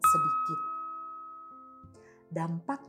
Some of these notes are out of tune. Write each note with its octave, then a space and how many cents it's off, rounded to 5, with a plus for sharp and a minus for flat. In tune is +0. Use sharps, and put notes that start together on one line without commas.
D#6 +45